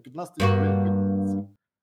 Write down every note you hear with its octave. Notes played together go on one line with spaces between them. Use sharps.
G2 A#3 F#4